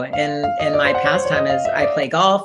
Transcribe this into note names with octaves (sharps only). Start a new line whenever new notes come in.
F5
F5
D#5
D5
C5
F#5
C#5
C5
C#5
D#5
F5
E5
D5